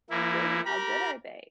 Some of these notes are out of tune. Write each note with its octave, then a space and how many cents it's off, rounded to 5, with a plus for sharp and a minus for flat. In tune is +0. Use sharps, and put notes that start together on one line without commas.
F3 -40 A#3 +0 E4 +0
G4 -15 A#4 +0 B5 -35